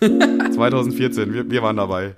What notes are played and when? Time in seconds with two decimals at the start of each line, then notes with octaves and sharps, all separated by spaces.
0.08 A#3 C#4 F4